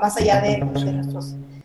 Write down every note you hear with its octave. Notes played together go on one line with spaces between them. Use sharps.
F2
C3
C#3
C#3
C#3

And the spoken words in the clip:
más allá de, nuestros